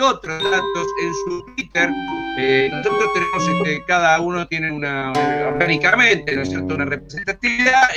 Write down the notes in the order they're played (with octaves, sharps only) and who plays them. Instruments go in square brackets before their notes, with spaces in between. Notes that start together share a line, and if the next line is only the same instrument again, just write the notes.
[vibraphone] G4 B5 C6
[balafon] C#4 D4 F#4 [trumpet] G5
[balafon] E4 A#5
[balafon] G#4 [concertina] C#6
[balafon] F3 D#4 [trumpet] C#5
[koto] D3
[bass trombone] F#2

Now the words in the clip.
otros datos en su Twitter, eh, nosotros tenemos, este, cada uno tiene una, eh, orgánicamente, ¿no es cierto?, una representatividad.